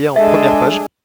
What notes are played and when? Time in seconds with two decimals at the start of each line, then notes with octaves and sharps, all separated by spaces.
0.16 G#3 D4 G#4 A4 E5